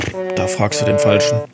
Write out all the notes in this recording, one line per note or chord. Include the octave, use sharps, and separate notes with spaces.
F#3
D3